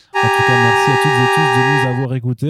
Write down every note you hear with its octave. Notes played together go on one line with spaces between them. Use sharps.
G4 G#5 A#5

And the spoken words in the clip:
En tout cas merci à toutes et tous de nous avoir écoutés.